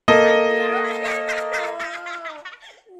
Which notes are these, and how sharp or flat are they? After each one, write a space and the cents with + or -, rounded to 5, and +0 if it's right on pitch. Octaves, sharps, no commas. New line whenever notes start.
A#3 +0 A4 +0 D#5 +0